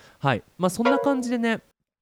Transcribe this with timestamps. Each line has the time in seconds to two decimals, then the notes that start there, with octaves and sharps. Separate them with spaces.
0.85 A#4 B4 C#5 F5 B5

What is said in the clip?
はいまあそんな感じでね